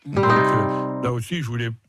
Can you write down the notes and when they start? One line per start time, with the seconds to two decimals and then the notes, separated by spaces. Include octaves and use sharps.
0.16 G3
0.23 C4
0.30 D#4
0.36 C3